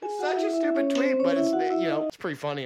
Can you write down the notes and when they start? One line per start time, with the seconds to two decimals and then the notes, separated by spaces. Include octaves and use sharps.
0.03 G#4 G#5
0.19 F#4 F#5
0.36 E4 E5
0.53 E4 E5
0.75 C#4 C#5
0.97 C4 C5
1.20 C#4 C#5
1.36 E4 E5
1.53 F#4 F#5
1.70 E4 E5
1.87 D#4 D#5